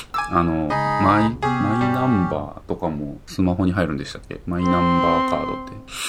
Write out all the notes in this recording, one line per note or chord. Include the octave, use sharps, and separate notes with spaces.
G#5 D6 E6
C#3 G#3 D#4 G#4 D#5 B5
C#2
C3 B3 C#4 G4 G#4
G2 G3
C4 C6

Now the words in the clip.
あの、マイ、マイナンバーとかもスマホに入るんでしたっけ？マイナンバーカードって。